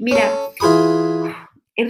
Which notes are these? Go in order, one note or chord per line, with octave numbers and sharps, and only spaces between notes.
C#4 A4
E3 F4 G#4 B5 D#6